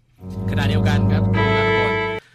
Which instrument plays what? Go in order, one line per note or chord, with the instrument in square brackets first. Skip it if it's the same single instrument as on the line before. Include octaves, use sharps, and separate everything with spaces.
[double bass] G#1 F#2
[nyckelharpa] E4 A4